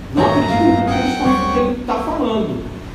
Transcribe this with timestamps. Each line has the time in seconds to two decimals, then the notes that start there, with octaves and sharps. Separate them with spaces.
0.17 F#2 A2 D#3 C#5 A#5
0.49 G2 F5
0.87 G#4 A#4 F#5 G5
1.25 D2 G3 C4 C#5 C#6